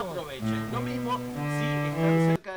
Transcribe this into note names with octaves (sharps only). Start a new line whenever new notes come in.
A2
B2
D3
E3